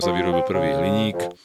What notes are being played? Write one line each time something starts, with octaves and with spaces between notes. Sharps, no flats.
F3
C4
C#3
F2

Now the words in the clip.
sa vyrobil prvý hliník.